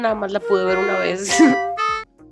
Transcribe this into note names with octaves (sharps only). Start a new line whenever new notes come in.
A#4
F4 F#4
G4 F5 B5
A4 D#6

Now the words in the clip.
nada más la pude ver una vez.